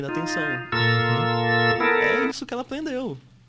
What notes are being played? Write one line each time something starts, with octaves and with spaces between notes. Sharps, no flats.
D#4 F4
A#2 A#3 F4 A4 E6
B3 E4 A4 A#4